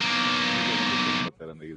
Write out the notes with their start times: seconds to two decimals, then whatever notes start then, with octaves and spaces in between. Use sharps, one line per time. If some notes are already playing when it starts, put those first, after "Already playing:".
0.01 B1 A#3